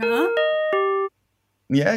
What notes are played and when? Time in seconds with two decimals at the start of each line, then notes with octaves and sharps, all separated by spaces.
0.03 A#4
0.37 D#5
0.73 G4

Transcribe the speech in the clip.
Huh? yeah.